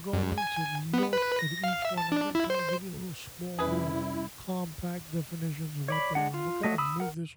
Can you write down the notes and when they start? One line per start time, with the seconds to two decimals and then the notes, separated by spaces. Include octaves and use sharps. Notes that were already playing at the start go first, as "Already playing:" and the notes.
0.13 F#2
0.38 G#5
0.94 B3
1.13 B4
1.39 A#6
1.64 F5
1.85 E5
1.98 A5
2.12 D4
2.35 E4
2.50 C5
3.59 F2 C3 G3 C#4 E4 G#4 B4
5.88 C#5 D5 B5
6.15 G#3 D4 F#5
6.34 F4
6.63 F#3 A3 D#5
6.78 B5 D#6 E6
7.00 A#4 F#5